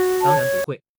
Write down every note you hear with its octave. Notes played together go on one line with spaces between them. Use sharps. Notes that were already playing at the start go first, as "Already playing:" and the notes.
Already playing: F#4
C#5 A5